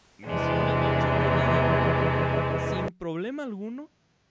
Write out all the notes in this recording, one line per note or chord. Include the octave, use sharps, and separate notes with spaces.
E2 C3 E3 G#3 D4